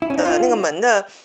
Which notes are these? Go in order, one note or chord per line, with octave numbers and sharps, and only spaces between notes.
E4
C#4
D#4
F4